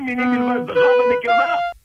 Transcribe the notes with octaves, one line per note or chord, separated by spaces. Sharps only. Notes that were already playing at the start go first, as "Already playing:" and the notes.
B3
B4
F5